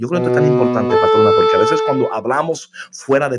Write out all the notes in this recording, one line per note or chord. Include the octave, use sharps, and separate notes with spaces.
B2
A4